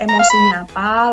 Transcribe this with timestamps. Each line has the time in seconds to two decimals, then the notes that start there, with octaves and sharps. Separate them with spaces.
0.09 A#5
0.19 F5
0.30 B5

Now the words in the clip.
emosinya apa,